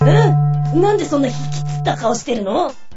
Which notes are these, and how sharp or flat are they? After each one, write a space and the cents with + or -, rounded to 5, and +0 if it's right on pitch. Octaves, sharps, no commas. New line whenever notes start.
D3 -10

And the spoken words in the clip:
うん？なんでそんな引きつった顔してるの？